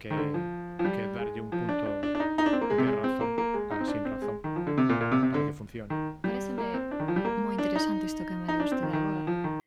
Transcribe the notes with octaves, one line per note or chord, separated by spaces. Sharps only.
D#3
D3
F3
F3
G3
G#3
F3
D4
D4
D4
D4
D#4
D#4
D4
C4
A#3
G#3
C3
G#3
C4
A#3
A#3
G#3
D#4
C4
D4
C4
G#3
D#3
F3
D3
C3
A#2
A#2
C3
C3
D3
D#3
G3
A#3
C4
D4
D#3
F3
G3
A#3
D4
D#4
D#4
D4
C4
D#3
D#3
F3
D#3